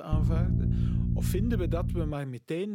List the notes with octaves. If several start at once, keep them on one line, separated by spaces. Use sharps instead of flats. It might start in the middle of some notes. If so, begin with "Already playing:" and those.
E1 A#1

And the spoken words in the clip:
aanvaarden? Of vinden we dat we maar meteen